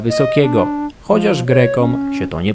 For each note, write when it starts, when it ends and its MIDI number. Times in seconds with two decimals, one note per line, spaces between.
0.10 0.41 75
0.42 0.86 62
1.11 1.46 53
1.47 1.78 73
1.79 2.26 61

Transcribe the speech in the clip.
Wysokiego, chociaż Grekom się to nie